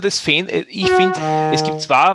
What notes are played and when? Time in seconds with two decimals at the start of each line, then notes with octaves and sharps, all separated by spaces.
0.83 F#4
1.16 D#3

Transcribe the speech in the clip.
das Fan. Äh, ich finde, es gibt zwei